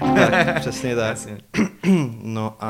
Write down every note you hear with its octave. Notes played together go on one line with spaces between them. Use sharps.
D2 C4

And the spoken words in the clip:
tak, přesně tak. no a...